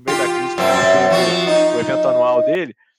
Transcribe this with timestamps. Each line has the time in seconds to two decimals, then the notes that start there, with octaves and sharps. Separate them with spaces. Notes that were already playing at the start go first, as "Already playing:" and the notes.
0.08 F4 G4
0.58 F#2 C4
1.10 F3 F#4
1.47 D#4